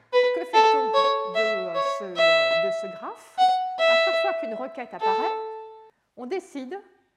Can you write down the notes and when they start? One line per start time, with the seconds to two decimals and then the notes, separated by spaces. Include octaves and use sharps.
0.13 B4
0.54 A4
0.94 C#5
1.34 E5
1.75 C#5
2.16 E5
3.38 F#5
3.79 E5
5.00 A4